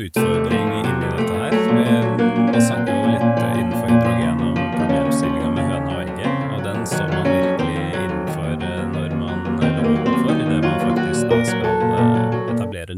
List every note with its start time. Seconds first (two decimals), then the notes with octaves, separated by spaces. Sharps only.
0.16 C3 A3
0.34 F2
0.50 F3 A3
0.67 F2
0.84 C3 F#3
1.01 F2
1.18 F3 A3
1.34 F2
1.52 F#3 A3
1.68 A#2
1.85 A#2 A3
2.02 F#3
2.18 F#3 A#3
2.36 A#2
2.47 C#4
2.53 A#2 C4
2.70 F#3
2.77 C4
2.86 F3 C#4
3.03 A#2
3.21 A#2
3.37 F3
3.54 F3
3.71 A#2
3.88 A#2
4.04 F3
4.21 C#3
4.39 D#2
4.56 F3
4.72 D#2
4.80 D#4
4.89 C#3 C#4
5.05 D#2
5.23 F3
5.40 D#2
5.56 C#3
5.73 F2
5.90 F#3
6.07 F2
6.24 C#3 C4
6.41 F2
6.58 F#3
6.74 F2
6.91 D#3 F#3
7.08 F2 F#3
7.25 F#3 C#4
7.41 F2
7.59 D#3 C4
7.76 F2
7.93 F#3
8.09 F2
8.27 D#3
8.43 D#2
8.60 F#3
8.77 D#2
8.93 D#3
9.11 D#2
9.28 F#3
9.45 D#2
9.61 D#3 C4
9.78 D#2
9.84 A#3
9.96 F#3
10.06 C4
10.13 D#2
10.28 D#3 D#4
10.46 D#2
10.62 F#3 F4
10.80 D#2
10.90 F4
10.96 F#3 F#4
11.13 A#2
11.30 A#2 A#4
11.47 F#3
11.64 F#3 A4
11.80 A#2
11.97 A#2
12.15 F#3
12.32 F#3
12.48 A#2